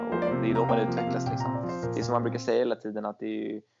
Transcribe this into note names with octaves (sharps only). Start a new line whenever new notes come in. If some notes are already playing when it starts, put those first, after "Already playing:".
Already playing: A#3
F3 C5
D5
C3 C5
C3
A#5
F5
A#3 G5
F3
F5
C3
A#2 G5
C4 A#5
D5
F3
C5
A#2 A#4
A#2
C4